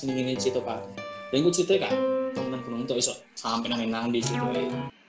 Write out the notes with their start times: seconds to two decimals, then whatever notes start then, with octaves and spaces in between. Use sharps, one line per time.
0.08 G#4
0.36 G2
0.97 D5
1.73 B4
1.90 C4
2.36 A#3
4.20 D#2 C#3
4.34 B3
4.54 E4
4.70 E2 C#3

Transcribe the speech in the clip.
Ini ini cerita bareng. Dan gue cerita kak tentang gunung itu iso sampai nang nang di situ eh.